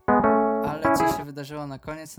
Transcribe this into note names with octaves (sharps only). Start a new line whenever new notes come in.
G#3 B3
A3 C#4
C#4 E4
E4 G#4